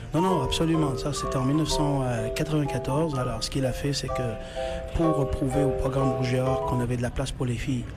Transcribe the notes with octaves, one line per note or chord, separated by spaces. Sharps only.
A#5
G4 A#4 C#5 F5 B5
G4 A#4 C#5 F5 C6
D6
G4 C5 E5 C#6
C#6
C6
G4 C5 E5 A#5
G4 B4 E5
G4 B4 E5 G#5
A5
C5 F5 D#6
C5 F5
C5 E5 G5 D6
C5 E5 G5
G4 C5 D#5 G5 C#6
G4 C5 D#5 G5
G#4 B4 E5 G5 C#6
G#4 B4 E5 G5 C6
B5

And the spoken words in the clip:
Non, non, absolument. Ça, c'était en 1994. Alors, ce qu'il a fait, c'est que pour prouver au programme Rouge et Or qu'on avait de la place pour les filles